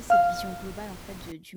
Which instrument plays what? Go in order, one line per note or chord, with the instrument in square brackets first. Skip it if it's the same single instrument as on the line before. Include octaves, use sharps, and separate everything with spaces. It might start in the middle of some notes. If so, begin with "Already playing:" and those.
[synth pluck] F5 F6